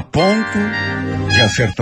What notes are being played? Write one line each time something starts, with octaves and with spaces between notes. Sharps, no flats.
A#3 D4 G4 C6
A#5
G#5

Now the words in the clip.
ponto de, a certa